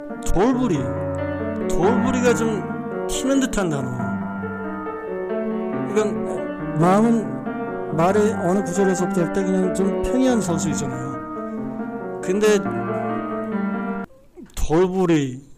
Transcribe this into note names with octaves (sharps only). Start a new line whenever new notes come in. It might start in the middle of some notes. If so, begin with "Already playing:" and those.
Already playing: D4
A#3
D4
D3
F#2
F#2
D4
A3
F#3
G2
G2
D#3
A#3
A#3
F#3
D4
A3
A3
G2
G2
G2
A4
D#4
A4
F#3
A3
F#3
C3
A3
F#3
D4
D#3
A3
D4
C3
A#3
F#3
G2
G2
G4
C4
G4
G3
D4
D4
A3
F#3
F#3
G2
G2
A#3
D#4
D#4
A3
C3
A#3
F#3
D4
G3
A#2
A3
D#4
A3
G3
A#3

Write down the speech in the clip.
돌부리, 돌부리가 좀 튀는 듯한 단어. 그러니까 마음은 말의 어느 구절에서부터 할 때 그냥 좀 평이한 서술이잖아요. 근데 돌부리